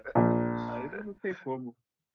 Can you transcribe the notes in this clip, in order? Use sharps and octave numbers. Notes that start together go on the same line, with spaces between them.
A#1 A#2